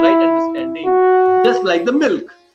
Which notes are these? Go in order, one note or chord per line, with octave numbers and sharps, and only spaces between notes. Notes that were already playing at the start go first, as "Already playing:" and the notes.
Already playing: E4
F#4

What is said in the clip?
right understanding. Just like the milk